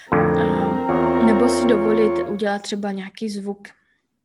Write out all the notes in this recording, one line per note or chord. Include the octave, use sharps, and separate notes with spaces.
F2 A2 D3 C4 A#4
E2 F4 C#5